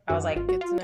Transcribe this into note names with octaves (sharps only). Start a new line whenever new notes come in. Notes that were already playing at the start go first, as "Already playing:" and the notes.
F#2 D#3 F#4
G#1 F4
F#4
F4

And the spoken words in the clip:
I was like, Good to know.